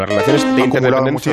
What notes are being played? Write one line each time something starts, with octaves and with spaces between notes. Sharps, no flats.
D#5
A4
D#4
C4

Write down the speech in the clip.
Las relaciones de interdependencia...